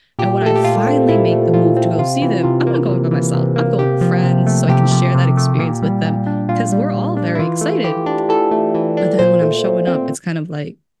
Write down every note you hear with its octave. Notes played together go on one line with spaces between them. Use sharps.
A#2 G4
A3 A4
G4
A#2 F4
C4
A#2 E4
A3
A#2 F4
C4
C3 F4
E3
C3 F4
A#3
C3
E3
C3
A#3
C3 G4
F3
C3
A3
C3 G4
F3
C3
A3
A#2
G3
A#2
D4
A#2 F4
G3
A#2
D4
E4
E3 F4
A3
E3 G4
D4
E3 A4
A3
E3
D4
A#2 C5
A3
A#2
C4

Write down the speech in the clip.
And when I finally make the move to go see them, I'm not going by myself. I'm going with friends so I can share that experience with them because we're all very excited. But then when I'm showing up, it's kind of like